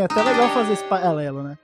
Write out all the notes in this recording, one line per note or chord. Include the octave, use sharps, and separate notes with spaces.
D#4
G4
D4
D#5
C#5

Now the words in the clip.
É até legal fazer esse paralelo, né?